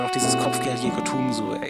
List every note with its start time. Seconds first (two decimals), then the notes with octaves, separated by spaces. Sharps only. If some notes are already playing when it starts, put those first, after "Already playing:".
Already playing: F#4
0.22 B2 A3 C4 E4 G4
0.83 A1 A2 F#3 D4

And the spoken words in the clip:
doch dieses Kopfgeldjägertum so e,